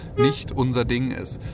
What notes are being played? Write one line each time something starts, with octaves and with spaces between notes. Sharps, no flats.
G#4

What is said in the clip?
nicht unser Ding ist.